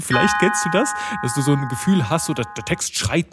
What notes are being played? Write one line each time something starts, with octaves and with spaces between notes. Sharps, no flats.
G#5 C6 D#6 F#6 G#6 A#6